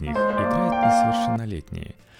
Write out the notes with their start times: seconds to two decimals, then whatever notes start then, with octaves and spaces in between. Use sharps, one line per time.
0.07 A#3
0.15 G#3 C5
0.30 C5
0.37 D5
0.45 A#3
0.72 A#3 G5
0.83 F5
1.06 A#3